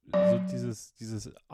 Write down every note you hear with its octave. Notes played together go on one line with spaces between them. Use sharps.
F#3 D5